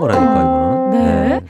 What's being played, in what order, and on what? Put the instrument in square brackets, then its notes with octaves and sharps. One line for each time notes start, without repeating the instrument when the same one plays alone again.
[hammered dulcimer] C4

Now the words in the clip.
거라니까 이거는. 네.